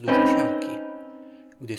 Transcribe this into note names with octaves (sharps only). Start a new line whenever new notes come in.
C4 C#4 D#4 B4